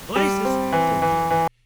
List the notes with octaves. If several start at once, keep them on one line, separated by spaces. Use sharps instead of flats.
G3
C4
E3
E3
E3